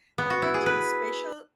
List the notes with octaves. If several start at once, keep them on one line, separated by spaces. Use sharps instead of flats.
B3
F#4
E4
G#4
B4